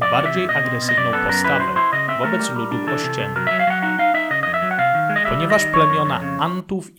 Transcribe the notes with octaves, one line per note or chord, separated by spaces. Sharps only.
F2 D5
C3
E5
F2
B2 D#5
C4
B2
D#5
F#2 D5
B3 A4
F#2 A#4
E4 B4
F#3 C5
E4 C5
C#3 D#5
C4 E5
A3 A#4
G3
G3
D4
E3 A4
C3
C3
F#3 A#4
F#3 E5
F5
F#3 F#5
D#4 F#5
D#4 F5
D#4 E5
C#3 D#5
F2 D#5
E5
F#3
F#5
C3 F5
D#3
G#3
D#5
G3 E5
D#3
D#5
D#3
F2 C#5
F2
F2
C#3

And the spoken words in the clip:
bardziej agresywną postawę wobec ludów ościennych. Ponieważ plemiona Antów